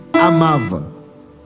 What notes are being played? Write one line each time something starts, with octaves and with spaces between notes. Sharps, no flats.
E4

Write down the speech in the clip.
amava.